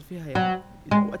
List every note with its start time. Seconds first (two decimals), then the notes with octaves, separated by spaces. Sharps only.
0.35 F#3
0.91 G#3